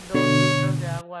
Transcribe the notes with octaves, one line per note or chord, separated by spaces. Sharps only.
B2 D3 C#5